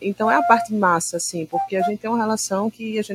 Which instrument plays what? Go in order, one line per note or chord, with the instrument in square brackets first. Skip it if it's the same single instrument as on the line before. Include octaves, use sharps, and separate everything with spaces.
[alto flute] F5
G5
F5